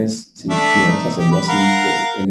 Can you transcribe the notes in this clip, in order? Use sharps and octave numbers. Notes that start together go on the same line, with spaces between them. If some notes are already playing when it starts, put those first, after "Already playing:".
A3 D4 E5
D#4
G4
B4
A#4 F5 F#5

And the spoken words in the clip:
es si, si vamos a hacerlo así en